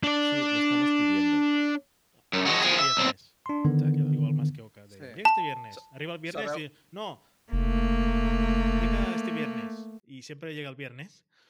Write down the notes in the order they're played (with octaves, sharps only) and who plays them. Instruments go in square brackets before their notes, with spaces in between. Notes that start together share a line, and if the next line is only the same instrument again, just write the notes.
[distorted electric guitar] D4 D5
[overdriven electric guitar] F#2
G#3 F#4
F3 G#4
E5
B1 C4
[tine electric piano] D4 C6
D3 D#3 B3
[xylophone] A5
[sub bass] F1 [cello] A3 A#3